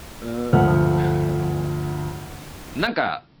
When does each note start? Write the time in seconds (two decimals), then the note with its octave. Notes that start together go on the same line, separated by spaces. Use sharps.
0.53 D2 G2 F3 A4 F#5 F6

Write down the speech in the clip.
あのなんか